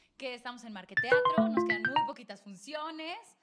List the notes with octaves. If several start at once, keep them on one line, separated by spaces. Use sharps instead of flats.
A6
B4
C6
A3
F4
B6
G6
A#5